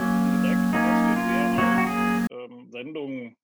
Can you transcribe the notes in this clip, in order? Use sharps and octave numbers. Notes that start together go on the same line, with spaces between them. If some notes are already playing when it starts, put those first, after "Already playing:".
Already playing: F#3 A#3 C#4
F#3 A#3 C#4 D#4
F4
F#3 A#3 C#4 F#4
F#4
G#4